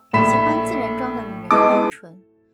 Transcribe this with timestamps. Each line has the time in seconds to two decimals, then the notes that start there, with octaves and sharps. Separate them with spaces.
0.13 A#1 A2 B5 B6 E7
1.51 G#3 B3 E4 D#5 A5 D6